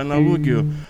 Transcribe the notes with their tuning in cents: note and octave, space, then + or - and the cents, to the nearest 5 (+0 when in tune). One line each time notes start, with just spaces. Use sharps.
D3 +30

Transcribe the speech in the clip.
аналогию,